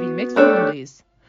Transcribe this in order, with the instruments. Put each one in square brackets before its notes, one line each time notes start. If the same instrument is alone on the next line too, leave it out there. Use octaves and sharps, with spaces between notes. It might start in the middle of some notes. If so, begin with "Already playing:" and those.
Already playing: [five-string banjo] B3 F#4
[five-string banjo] A3 D4 A4 C#5 [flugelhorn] G4